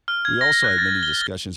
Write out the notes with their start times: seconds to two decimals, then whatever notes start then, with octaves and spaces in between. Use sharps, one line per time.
0.08 F6
0.25 G#6
0.41 A#6
0.64 F#6
0.78 A6
1.03 G7